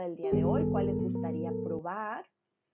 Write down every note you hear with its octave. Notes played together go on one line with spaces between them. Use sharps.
G4
A1 G2 D#3 G3 B3 G#4
G#4
A4
A#4
A2 F#3 B3 A4
A#4
A#4
A4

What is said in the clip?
del día de hoy, cuál les gustaría probar.